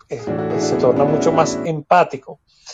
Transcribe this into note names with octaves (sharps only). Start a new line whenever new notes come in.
G#4
A2 E3 D4 F#4
F#4 A4
E4 G#4
D4 F#4
B3 D4
C#4
B3 D4
C#4 E4
F#4
E4
D4 F#4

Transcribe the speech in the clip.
se torna mucho más empático.